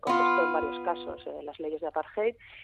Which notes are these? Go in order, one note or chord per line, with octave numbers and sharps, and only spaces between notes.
B3 F4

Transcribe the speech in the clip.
contestó en varios casos eh, las leyes de apartheid